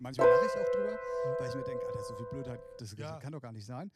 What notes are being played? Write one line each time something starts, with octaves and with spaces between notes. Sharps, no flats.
B4 C5 E5